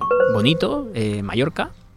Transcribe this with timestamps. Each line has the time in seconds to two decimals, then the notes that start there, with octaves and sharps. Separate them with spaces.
0.01 C#6
0.11 B4
0.20 C5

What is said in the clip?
bonito, eh, Mallorca,